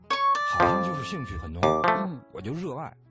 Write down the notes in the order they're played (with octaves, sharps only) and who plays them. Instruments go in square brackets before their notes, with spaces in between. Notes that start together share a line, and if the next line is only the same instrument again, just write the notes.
[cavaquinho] C#5 C#6
D5
[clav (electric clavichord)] F2 F3
[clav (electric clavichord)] D#2 [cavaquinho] D6
[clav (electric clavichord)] F3 A3